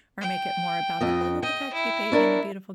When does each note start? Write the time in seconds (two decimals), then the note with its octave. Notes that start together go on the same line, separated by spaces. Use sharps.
0.21 G5
1.01 F2 D#5
1.43 D#5 G5
1.74 E4
2.12 C#4 D4 A#4